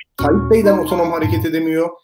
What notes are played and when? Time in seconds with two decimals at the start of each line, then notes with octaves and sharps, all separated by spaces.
0.19 D#2 A#2 C#4 F#4 C#6 F6
0.64 D#4 F#4 C6 G#6
0.88 F5 A5 C6
1.23 F#2 A2 A5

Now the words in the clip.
Tayyip Bey'den otonom hareket edemiyor.